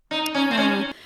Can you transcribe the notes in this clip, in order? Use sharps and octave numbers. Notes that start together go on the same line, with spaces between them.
D#4
C#4
C4
C#4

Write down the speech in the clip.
uh,